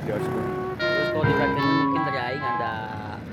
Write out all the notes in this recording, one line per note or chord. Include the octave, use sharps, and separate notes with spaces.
F#4
F4 A#4 D#5
C#2 A#4 C5 B5
C#3 C#4 A4 C#6
E4 G5
G#5 C6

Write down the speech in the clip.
Di Hotspur terus kalau di Brightonnya mungkin dari Aing ada